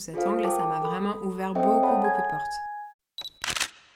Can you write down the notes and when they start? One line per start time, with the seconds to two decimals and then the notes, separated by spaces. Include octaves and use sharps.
0.14 F4 G#4 A4 C5 F5
0.44 A#4 G5 A5 D6
0.82 A4 B5
1.55 C4 A4 C5 D#5 E5 G5
1.83 G#4 A4 C#5 F#5 A5 B5
2.02 G#5 G#6